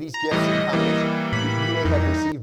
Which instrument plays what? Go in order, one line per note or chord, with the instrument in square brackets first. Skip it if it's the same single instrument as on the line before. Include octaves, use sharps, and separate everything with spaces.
[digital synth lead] A#5
[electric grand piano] A2 E3 G3 [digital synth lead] D#5
[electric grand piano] E3 G3 A#3
[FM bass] A2 [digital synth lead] B5
[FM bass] F2 [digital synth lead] D#4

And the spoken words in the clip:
these gifts in combination. You, you, may have received